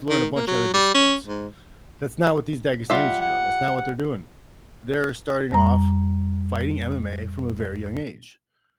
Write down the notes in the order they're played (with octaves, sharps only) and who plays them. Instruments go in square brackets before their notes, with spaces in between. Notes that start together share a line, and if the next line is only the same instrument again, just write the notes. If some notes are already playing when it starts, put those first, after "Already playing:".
[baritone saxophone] D#3
A#3
F#3
G3
C#4
G#2
[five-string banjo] G3 F4 E5 [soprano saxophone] F#5
[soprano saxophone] F#5
F#5
[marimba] F2 G3 A#5